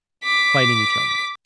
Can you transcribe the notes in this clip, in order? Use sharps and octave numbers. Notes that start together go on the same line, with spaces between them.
D6 B6